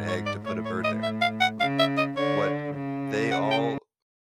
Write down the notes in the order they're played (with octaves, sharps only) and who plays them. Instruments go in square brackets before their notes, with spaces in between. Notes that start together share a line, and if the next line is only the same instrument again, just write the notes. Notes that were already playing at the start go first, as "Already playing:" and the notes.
Already playing: [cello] G#2
[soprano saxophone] C#5
D5
[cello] A2 [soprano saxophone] C#5
[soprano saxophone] C#5
D#5
E5
F5
F#5
[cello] C#3 [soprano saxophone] F5
[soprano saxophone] E5
D#5
[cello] D3 [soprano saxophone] C#5
[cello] C#3
[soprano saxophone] F#5
G5